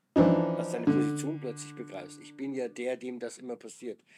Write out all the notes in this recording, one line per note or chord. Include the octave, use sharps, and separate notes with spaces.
E3 F3 D4 D#4
D3